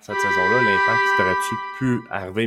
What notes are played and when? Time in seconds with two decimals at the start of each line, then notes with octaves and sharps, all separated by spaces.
0.11 G4 B5